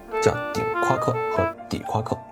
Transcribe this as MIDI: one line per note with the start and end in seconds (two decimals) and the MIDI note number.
0.13 0.28 69
0.33 0.52 62
0.55 0.74 69
0.74 0.94 65
0.96 1.12 75
1.14 1.33 69
1.37 1.48 64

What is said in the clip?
叫顶夸克和底夸克。